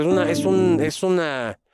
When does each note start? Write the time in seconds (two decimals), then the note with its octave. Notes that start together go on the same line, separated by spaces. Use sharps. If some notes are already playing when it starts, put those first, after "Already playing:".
0.11 A2 D4
0.34 E3 A3 C#4
0.57 A2